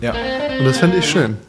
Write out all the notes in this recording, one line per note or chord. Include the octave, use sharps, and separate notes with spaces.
A#3
C4
D4
C4
A#3
D3
D#3